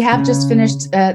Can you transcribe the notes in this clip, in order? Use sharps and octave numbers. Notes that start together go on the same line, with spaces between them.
C#3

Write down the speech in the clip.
have just finished uh,